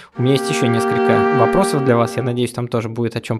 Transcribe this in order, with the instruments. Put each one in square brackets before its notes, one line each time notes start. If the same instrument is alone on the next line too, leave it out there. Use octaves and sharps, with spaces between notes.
[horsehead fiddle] A#3 G4